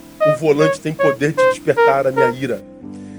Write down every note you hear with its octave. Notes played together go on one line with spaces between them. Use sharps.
D#5
C#5
C#5
C5
A#4
A#4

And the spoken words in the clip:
o volante tem poder de despertar a minha ira.